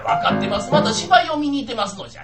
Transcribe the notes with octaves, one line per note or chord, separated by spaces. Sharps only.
F5
G#1
G#2 F3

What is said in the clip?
分かってます。また芝居を見に行ってますのじゃ。